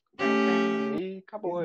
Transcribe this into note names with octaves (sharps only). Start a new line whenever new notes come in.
A3 C#4 G4